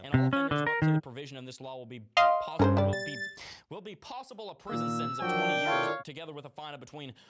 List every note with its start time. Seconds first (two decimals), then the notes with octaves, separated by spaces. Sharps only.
0.14 C3
0.33 C#4
0.51 D3
0.67 A#4
0.82 D#3
2.17 D#5 F5 C6
2.59 G2 C#4 A#4 C5
2.77 G3 D5
2.93 A6
4.69 A#2 D#3 A#3 E6
5.21 D#3 F3 F#3 D4 F#4 D5 G5
5.66 E4 F4 A4 C#5 F5